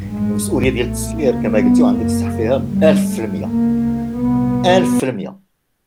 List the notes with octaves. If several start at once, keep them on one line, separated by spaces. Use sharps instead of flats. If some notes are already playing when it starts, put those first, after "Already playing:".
Already playing: A1 G2
G#3
B1 A#2 G#3
A3
D2 C#3 A#3
B3
G1 F#2 C#3 A#3
G1 G2 G3
A3
D2 C#3 A#3
C2 A#2 B3